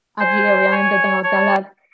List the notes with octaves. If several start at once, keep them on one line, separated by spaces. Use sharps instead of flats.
C5 G#5
C#5 G#5
C#5 A5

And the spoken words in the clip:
Aquí obviamente tengo que hablar